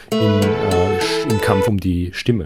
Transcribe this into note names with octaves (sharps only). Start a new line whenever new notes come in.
A3 B4
E2 A4
F#4
E3
A4 B4